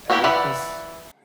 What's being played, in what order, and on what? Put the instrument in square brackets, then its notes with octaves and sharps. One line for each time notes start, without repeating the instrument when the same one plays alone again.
[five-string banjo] A#3 B3 E4 G4
E3 B4 D5 E5 F#5